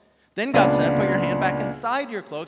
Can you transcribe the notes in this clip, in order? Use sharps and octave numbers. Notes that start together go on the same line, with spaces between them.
C#2 A#2 B3 D4 F5 D#7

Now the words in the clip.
Then God said, Put your hand back inside your cloak.